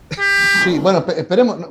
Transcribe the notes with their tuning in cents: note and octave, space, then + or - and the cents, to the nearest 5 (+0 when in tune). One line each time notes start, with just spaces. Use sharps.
G4 +25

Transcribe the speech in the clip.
sí, bueno, espe- esperemos.